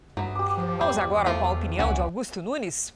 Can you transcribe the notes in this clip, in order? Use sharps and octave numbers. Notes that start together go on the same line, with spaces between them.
G2 F#3 B3
G4 D6
F3
E2 G3 C5
F3 A3 F4
C#2 E3 C#4 F#5